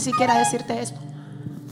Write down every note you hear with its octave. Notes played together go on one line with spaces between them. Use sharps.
D#6
F#5
A#5
G#5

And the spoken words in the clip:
siquiera decirte esto.